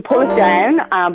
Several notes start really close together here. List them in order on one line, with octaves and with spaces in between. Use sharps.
E4 F4 G3 A#4 D4